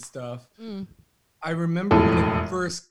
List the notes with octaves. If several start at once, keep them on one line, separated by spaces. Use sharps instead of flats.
E1 F2 A2 A4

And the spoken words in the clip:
stuff. Mm. I remember when it first